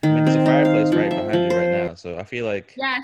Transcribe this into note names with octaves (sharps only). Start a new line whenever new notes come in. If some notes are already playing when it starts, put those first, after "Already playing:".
D#3
C4
D#4
F5
F3
E5
F3
C5